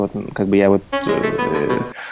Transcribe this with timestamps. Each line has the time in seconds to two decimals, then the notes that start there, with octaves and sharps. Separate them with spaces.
0.93 C#4
1.08 G#3
1.23 A3
1.39 B3
1.54 D3
1.69 B2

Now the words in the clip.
вот, как бы я вот э,